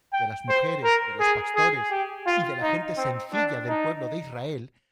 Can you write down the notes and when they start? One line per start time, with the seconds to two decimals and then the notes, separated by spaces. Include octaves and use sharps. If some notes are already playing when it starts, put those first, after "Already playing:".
0.13 G5
0.49 C5
0.84 A#4
1.20 G#4
1.56 G#4
1.91 G4
2.27 F4
2.63 D#4
2.97 C4
3.33 D4
3.69 D#4